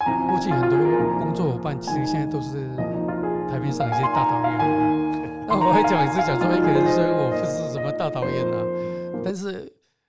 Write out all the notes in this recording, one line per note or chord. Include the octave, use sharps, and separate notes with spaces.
G#5
C2 C3 F3 A#5
G#5
F4
F4
G#4
A#4
C2 A#2 F3 A#3 A#5
D#2 D#3 G#3 G#5
C2 A#2 F3 A#3 D#5
D#4
F4
G#4
A#2 A#3
F5
G#5
C6
A#5
G#5
F5
D#2 D#3 A#3 G#5
D#2 D#3 A#3 C6
A#5
G#5
F5
G#5
F5
F4
G#2 F3 G#3 F4
F4
G#4
C5
D#5
A#2 A#3 D#5
D#5
F2 F3 A#3 C5
A#2 F3 A#3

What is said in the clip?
过去很多工作伙伴其实现在都是。台面上一些大导演哈，那我会讲也是讲说，哎，可能说我不是什么大导演呐，但是